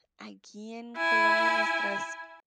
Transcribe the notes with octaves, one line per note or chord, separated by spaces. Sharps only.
E4 G#5